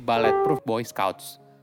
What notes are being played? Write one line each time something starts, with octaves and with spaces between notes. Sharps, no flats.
A4
G4